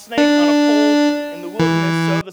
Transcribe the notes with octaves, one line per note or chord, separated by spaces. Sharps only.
D4
E3